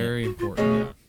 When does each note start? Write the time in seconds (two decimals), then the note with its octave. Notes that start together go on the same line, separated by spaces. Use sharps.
0.23 F#4
0.39 F4
0.57 B2 G#3 A3 C#4